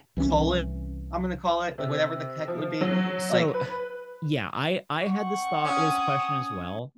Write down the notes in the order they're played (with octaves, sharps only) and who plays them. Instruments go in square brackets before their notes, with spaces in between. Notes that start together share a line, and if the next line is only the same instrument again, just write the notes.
[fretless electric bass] C2 E3 G#3 C#4
[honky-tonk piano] C3
F3
F#3
B4
[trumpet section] C4 F#5 C#6
[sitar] C#4 [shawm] D#6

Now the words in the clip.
colon. I'm gonna call it like whatever the heck it would be. So like, yeah, I I had this thought this question as well.